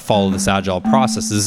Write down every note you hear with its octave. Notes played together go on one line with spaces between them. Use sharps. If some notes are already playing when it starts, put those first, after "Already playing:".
G3
A3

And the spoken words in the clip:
follow this agile process. This